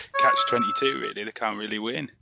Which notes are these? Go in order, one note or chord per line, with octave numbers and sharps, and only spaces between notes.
C#5
E6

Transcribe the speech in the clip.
catch twenty two. Really, they can't really win.